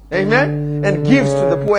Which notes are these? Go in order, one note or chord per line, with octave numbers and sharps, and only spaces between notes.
D3
C#3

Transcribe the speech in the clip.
Amen? And gives to the poor